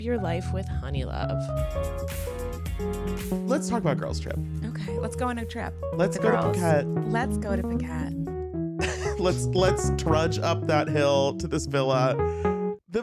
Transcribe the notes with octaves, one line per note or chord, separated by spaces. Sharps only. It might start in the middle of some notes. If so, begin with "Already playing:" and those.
Already playing: E2
B2 F#5
E2
C#2
C#2
C#3 E5
C#2 D#5
E2 C#5
E2
E2 B4
E2
F#3 G#4
F#3
F#3
F#3
D#3
D#2
D#3
D#3
E2 A#4
B4
A#4
E2
E2
E2
C#5
E3 B4
E3 C#5
B4
C#5
G#2 G#4
E3
D#3 F#4
D#2 G#3
D#2 A#3
A#3
D#3 B3
E3 C#4
D#2 F#4
E3 E4
D#2 F#4
C#2 G#4
B2
C#2 F#4
G#4
F#4
C#2
G#2 F#4
G#2
D#3 E4
D#4
G#2 D#4
E4
F#3
D#2
C#3
C#3
A#4
E2 G#4
F#3 G#4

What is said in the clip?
your life with Honeylove. Let's talk about Girls Trip. Okay, let's go on a trip. Let's go girls. to Phuket. Let's go to Phuket. let's let's trudge up that hill to this villa. The